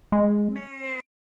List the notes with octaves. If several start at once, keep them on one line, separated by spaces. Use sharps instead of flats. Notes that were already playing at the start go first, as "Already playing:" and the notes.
G#3